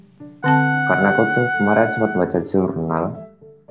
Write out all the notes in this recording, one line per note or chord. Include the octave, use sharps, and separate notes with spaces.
D3 C4 F#5 A5